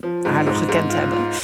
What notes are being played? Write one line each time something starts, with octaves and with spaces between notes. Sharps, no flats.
F3
G#2
G#2
G#2
F4
F4